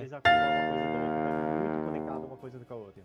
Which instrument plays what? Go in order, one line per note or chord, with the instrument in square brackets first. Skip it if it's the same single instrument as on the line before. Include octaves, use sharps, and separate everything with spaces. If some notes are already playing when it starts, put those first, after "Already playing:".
[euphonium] D#2 [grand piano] F5 A6